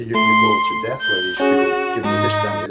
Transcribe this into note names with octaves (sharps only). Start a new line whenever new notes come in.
A3 C6
G6
C#4 F#4 G#4
G#2 D#4